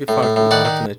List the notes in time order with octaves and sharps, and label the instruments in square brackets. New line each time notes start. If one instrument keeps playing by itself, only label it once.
[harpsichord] A2
A2
A2
D#3 D5 F#5
D#3